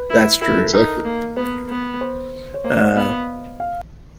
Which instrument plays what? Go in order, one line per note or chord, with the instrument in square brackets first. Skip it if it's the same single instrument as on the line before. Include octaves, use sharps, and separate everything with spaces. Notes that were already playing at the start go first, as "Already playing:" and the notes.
Already playing: [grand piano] B4
[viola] E4
[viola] E4 [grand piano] A#4
[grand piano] A4
[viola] D#4 [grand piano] A#4
[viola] A#3
[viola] B3 [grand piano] B4
[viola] B3
[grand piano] C5
C#5
[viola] A#3 [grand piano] C5
[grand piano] D5
D#5
[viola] B3 [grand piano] F5
[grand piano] F5